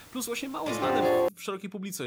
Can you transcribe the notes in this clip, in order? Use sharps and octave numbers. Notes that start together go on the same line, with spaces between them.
A2 G#3 D#4 F4 D5
F2 C4 D4 G4 F#5
F3 G#4 C#5 D5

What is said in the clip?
Plus właśnie mało znane w szerokiej publice.